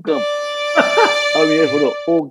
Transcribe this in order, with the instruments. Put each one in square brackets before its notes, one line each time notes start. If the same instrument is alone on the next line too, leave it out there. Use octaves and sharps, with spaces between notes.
[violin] D5